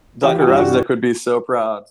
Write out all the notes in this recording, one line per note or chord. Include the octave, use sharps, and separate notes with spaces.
E3 G4
G4
F4
G2 F#4
F#4